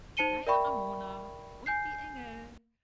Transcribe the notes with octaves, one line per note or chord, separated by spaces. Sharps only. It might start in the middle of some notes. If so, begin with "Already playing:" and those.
D#4 C5 A5 C#7 D#7 G7
A#4 D5 E5 G5 B5 C#6
G#5 G6 C7